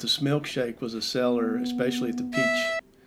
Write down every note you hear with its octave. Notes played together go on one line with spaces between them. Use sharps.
B3
E5